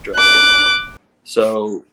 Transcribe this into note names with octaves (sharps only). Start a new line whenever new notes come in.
D6 F#6